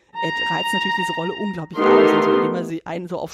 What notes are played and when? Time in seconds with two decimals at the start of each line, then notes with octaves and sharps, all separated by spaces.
0.17 A#5
1.76 A3 B3 D#4 G4 A#4 C6